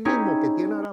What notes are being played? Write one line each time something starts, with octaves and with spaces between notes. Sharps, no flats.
C4 C#4 D#4 E4 G4 G#4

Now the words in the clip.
mismo que tiene ahora